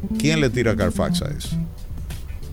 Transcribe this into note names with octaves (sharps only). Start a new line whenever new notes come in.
G3
A3
B3
A3
A3
G3
F3
D3
E3